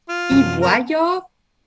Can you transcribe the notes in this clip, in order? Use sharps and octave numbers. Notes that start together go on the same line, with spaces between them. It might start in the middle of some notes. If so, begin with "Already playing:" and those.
F4
F#2 C3 F#3
A#4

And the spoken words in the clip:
ich war ja